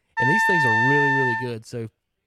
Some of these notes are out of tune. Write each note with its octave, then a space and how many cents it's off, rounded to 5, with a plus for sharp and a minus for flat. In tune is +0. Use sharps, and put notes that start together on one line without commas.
A5 +30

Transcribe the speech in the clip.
and these things are really really good. So